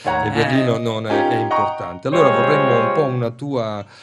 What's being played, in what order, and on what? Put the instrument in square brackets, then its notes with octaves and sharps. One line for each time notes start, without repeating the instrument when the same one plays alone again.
[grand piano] D#2 A2 C#5 F#5 A#5
C#4 D#4
D#5
C#4 D#4 F4 G4 A#4
D#5 F#5 G5 A#5 C#6
[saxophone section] G3 G#3 C4 F4 C5 C#5